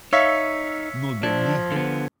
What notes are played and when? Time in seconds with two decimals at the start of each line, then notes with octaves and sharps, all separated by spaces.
0.13 D#4 C#5 E5 F5 E6 B6 C#7
1.23 F3 D4 G#6
1.72 D3 B3